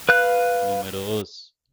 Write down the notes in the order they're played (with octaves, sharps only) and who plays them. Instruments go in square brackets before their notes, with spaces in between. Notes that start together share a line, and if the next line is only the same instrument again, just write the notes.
[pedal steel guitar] B4 F5 F#6